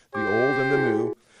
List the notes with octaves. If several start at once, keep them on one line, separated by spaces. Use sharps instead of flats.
G4 C5 D6
E4 F#4 G#4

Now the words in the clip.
the old and the new.